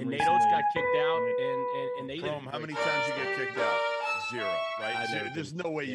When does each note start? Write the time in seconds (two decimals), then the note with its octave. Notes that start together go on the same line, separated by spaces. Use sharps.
0.20 G#5
0.76 B4
2.72 A#4 D5
3.18 G4
3.56 A#4 D5
4.02 A5 E6
4.37 E5 C#6
4.80 G5